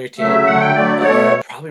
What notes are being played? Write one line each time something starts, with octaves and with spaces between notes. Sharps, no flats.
C#3 F#3 A3 E5
D3 F#3 A3 F#5
G5
D3 F#3 A3 D5
B2 A3 C#5